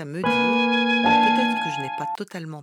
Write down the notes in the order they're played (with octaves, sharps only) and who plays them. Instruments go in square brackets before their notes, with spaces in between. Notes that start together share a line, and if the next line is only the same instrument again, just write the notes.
[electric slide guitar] A#3 B4 [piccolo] G#5
[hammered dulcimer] F5 A5